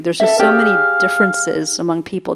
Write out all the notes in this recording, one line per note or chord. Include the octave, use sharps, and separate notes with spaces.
A4 E5
G4 G#4 D5 F5